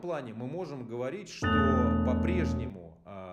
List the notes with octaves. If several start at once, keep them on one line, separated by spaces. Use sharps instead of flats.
E1 A3 D#6 F#6 A6 F7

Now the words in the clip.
плане мы можем говорить, что по-прежнему